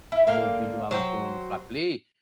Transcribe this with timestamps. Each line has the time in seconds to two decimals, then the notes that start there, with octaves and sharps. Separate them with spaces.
0.12 E4
0.27 D3 A#3 F5 G5
0.91 F#3 C5 G5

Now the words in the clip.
do meu vídeo lá no coluna do Fla Play,